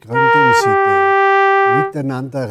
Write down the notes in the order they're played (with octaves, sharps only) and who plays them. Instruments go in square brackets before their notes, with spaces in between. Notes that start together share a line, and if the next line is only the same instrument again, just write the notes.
[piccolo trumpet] A#4
G4